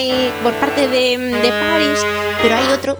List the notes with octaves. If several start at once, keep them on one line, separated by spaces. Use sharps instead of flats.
A2 D3 E3 A3
G#3
A#2 D#4 G4 G#4
D2 G2 F#3 C4 C#4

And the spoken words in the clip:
y por parte de, de París, pero hay otro